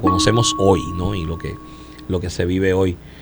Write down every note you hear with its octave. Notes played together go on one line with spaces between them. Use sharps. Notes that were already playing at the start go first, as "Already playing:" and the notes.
D#4 C#6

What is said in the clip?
conocemos hoy, ¿no? Y lo que, lo que se vive hoy